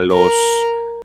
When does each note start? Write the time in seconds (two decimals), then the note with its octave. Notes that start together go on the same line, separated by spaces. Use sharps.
0.12 A#4